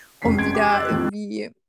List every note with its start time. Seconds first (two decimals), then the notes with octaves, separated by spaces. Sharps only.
0.22 F1 G#3 A3 C#4 B6 C7
0.38 C6 G#6 D7
0.54 G4 D#5 G5 C6 D6
0.72 E6 F#6 A6
0.90 F2 A2 D#3 F3